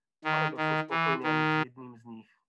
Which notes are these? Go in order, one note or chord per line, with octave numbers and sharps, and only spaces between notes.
D#3
D#3
E3
D#3